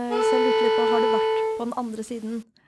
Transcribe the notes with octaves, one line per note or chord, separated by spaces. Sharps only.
A4 B4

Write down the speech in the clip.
så jeg lurte litt på, har du vært på den andre siden